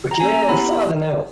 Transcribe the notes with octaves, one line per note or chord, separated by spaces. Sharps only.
A#5
A#3 C#4 G#4 G#5
A#5
B3 E4 G4 B5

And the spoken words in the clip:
Porque é foda, né?